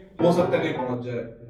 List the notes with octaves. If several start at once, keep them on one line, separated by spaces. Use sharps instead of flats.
C3 F3 F#3 A#3 E4
A#2 C#3 G3 F#4 G4 A#4
B3 C5 A5